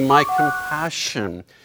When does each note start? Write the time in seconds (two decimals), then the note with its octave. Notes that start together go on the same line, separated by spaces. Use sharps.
0.10 D6
0.19 C#6
0.29 F#5
0.38 F#6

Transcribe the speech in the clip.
my compassion